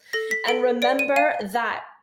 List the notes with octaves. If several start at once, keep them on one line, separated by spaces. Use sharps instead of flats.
A4 A#6
B6
A4 D7
D5 D7
D#7
F5 D#7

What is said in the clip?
And remember that,